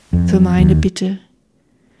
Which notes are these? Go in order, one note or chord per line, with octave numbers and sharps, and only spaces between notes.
F2
D#2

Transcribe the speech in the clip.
für meine Bitte.